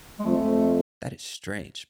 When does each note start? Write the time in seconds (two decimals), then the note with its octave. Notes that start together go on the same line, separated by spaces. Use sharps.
0.19 G#3
0.25 F2 A3